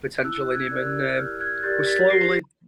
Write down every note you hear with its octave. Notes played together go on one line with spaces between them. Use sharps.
E4 E6 F#6
F#6 G#6
G4 A#4 D5
E6 F#6
E4 F6 G6
F#6 G#6
G4 A#4 D5 G6 A6
A6 B6
G4 A#6 C7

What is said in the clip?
potential in him, and um, we're slowly